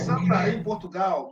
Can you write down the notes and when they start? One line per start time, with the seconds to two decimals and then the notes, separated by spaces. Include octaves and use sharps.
0.01 C3
0.06 E3
0.10 F3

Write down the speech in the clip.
Santarém, Portugal.